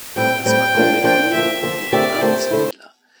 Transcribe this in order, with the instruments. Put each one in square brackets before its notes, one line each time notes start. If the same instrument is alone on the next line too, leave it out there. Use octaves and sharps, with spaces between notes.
[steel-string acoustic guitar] A2 G3 C4 [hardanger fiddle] G5
[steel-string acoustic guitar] A2 G3 C4 [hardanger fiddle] G5
[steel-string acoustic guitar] F3 A#3 D4
[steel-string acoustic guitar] F3 A#3 D4 [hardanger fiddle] G5
[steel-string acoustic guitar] D3 F3 A#3 [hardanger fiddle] E5
[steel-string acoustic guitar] D3 F3 A#3
[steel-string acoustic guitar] D3 A3 C4 G4 A#4 [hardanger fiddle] D5
[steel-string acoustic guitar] D3 A3 C4 G4 A#4 [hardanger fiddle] C5
[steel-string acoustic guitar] D3 A3 E4